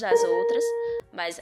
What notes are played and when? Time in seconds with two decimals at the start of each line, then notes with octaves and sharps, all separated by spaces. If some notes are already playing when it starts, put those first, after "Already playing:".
0.11 A#4